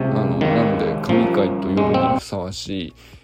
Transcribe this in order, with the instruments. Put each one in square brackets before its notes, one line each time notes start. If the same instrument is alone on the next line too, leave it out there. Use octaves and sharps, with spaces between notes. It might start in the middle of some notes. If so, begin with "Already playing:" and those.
Already playing: [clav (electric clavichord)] C3 [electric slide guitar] G#3 C#4 G#4 D#5
[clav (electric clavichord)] D#3 [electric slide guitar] G#3 C4 G4 C#5 F5
[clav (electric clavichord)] F3 [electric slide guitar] G3 C#4 G4 A#4
[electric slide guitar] A#2 G3 C#4 G4 [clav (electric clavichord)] G#3
[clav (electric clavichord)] C4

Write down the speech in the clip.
あの、なので、神回と呼ぶにふさわしい